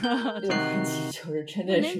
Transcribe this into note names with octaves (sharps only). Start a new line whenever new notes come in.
A#4 G6
C3 D#3 D#4 F#4 F#6 C7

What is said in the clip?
六 年级就是真的是。